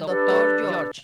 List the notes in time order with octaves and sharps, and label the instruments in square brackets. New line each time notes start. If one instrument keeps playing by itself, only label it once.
[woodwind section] D4 G4 A4 B4